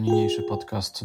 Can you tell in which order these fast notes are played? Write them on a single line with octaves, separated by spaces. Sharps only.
F4 G5 G#4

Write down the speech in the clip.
niniejszy podcast